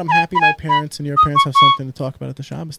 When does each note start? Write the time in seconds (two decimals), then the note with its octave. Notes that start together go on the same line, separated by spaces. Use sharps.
0.08 B5
0.12 G#5
0.35 B5
0.41 G#5
0.69 B5
1.17 D#6
1.35 C#6
1.55 C#6